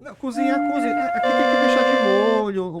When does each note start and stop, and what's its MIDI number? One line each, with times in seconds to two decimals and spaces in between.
0.35 0.98 62
0.35 2.08 77
1.24 2.39 59
1.24 2.39 72
1.24 2.39 74